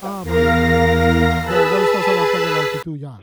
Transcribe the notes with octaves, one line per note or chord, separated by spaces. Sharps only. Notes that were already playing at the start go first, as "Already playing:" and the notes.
E2 A#4 F5 A#6
G#4 B4 A5 B5 E6